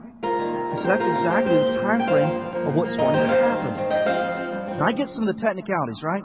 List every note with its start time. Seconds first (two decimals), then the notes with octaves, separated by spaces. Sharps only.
0.23 C3 F4 A#4
0.39 D#3 G3 A#3
0.54 C3
0.69 D#3 G3 A#3
0.77 A#4
0.84 A#2 G4 C5
1.00 A#3 F4 A#4
1.15 A#2 F4 A#4
1.30 A#3 G4 C5
1.46 A#2 G4 C5
1.61 A#3
1.76 A#2
1.92 A#3
1.99 G5
2.07 G2 C5 F5
2.23 F3 A#3
2.37 G2
2.53 F3 A#3
2.68 A#2
2.83 F3 A#3
2.98 A#2 A#4 D#5
3.14 F3 A#3 G4 C5
3.29 G2 C5 F5
3.45 D#3 C4
3.60 G2
3.75 D#3 C4
3.90 F2 D#5 G5
4.05 F3 C4 C5 F5
4.21 F2
4.36 F3 C4
4.52 G2
4.67 F3 C4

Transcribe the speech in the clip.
And so that's exactly the time frame of what's going to happen. Now I get some of the technicalities, right?